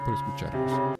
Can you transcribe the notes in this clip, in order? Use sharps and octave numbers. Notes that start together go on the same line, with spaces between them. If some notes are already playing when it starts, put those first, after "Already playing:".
Already playing: C#3
C3
C#3